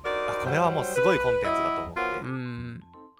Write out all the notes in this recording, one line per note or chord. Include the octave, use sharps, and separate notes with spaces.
D#4 F#4 A#4 C5 D5
F#3 G3 C5
B4
F#3 E4 D#5
F3 F#3 B3 F4 F#4 A#4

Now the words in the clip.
あこれはもうすごいコンテンツだと思って、なうん